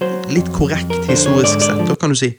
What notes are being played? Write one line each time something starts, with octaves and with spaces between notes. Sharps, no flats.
F#3 C5
F2
F2
A#4
D3 C5
C#5
G#2 D5
D5
F3